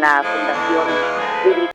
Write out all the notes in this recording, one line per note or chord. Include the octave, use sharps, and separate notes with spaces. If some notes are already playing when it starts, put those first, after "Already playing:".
Already playing: E4
A2 F3 G#3
E2 D3 G#3
E2 B2 G#3 E4
F4
D2 D3 F3 G#3 G#4
B4
F3 G#3 E4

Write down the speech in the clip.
la Fundación Friedrich